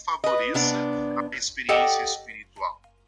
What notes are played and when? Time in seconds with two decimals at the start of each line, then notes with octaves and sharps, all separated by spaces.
0.24 B4 D#5
0.54 C3 B3 D4
1.69 G4 A4 D5 D#5 F#5 G5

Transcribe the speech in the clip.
favoreça a experiência espiritual,